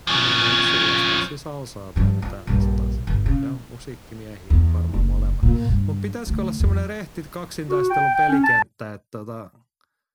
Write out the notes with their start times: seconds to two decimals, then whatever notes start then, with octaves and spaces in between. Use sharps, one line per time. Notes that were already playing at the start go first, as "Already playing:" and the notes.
0.07 F3 C#4
1.96 G2 F3
2.22 F4
2.47 A#1 G2
3.07 G1
3.26 C#3
4.50 E2
4.94 F#1
5.43 A#2
5.69 G2
6.27 D2
6.60 F2
7.69 F#4
7.90 G5
8.14 G5
8.29 C#4
8.44 A5